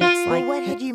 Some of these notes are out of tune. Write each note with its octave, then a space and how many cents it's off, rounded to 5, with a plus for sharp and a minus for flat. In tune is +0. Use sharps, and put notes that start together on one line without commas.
F4 +5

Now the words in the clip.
it's like, well, what had you